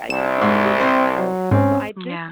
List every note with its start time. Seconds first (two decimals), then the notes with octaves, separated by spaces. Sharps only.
0.10 C2 E7
0.41 G#2
0.81 C4 C5
1.17 F#3
1.51 G#2 C4 C#4